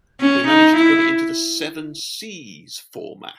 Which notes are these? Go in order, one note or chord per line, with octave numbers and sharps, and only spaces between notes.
C#4
D#4
E4